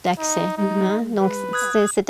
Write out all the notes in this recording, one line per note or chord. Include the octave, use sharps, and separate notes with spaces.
D#4
D#4
B4
D#6 F#6 G#6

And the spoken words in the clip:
d'accès. Mm-hmm. Hein. Donc, cette